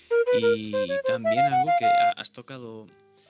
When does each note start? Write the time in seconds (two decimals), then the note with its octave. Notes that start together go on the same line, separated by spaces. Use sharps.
0.11 A#4
0.27 B4
0.42 A#4
0.73 C5
0.89 C#5
1.04 C5
1.24 E5
1.36 F5
1.51 F#5
1.67 F5
1.82 F5